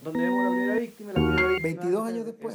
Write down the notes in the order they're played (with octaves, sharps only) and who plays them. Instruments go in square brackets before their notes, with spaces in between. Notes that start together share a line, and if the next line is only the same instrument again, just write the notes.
[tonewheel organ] B3 A#5
[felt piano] D#2 [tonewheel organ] F#4 C#6 F6
[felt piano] C7